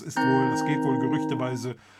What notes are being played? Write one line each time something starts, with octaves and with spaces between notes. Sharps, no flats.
D#3 C4 A#5 G6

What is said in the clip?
ist wohl, das geht wohl gerüchteweise